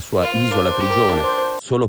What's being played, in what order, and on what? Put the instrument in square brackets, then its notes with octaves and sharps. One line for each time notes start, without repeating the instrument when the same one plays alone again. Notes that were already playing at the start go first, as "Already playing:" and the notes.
[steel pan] A#4
[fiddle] F4
[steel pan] C5
[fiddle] D4 [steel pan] A#4
[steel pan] C5
[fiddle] G4
[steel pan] A#4
[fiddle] D4 [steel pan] A#4
[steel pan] C5
C5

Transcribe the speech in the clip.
sua isola prigione solo